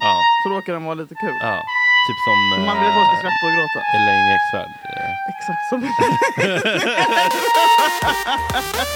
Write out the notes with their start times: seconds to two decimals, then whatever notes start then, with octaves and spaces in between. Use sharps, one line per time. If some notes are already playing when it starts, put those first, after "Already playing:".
Already playing: A#5
1.17 A5
1.68 B5
2.21 B5
2.73 A#5
3.26 A5
3.78 G#5
4.83 G5
5.35 G#5
5.86 A#5
6.92 A#5
7.43 A#5
7.96 A#5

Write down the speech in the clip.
Ja, Så råkar den vara lite kul. ja. Typ som Man vill att folk ska skratta och gråta. Elaine Eksvärd. Exakt som